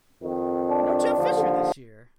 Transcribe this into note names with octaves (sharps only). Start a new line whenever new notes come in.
F2 D#3
D4
D#2 D3 F3